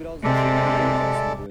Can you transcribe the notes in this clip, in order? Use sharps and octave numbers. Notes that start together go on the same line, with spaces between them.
C3 G#3 A4 D5